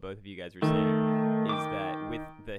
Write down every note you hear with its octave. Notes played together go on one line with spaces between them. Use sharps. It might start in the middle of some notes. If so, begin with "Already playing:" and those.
D#3 A3
G5 D6